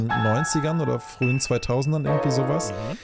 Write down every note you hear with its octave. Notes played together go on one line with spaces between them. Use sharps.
F#5 G#5 A5 E6 G#6
E7
D#4 F4 A4 B4 C#5 D#5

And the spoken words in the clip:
den 90ern oder frühen 2000ern, irgendwie sowas.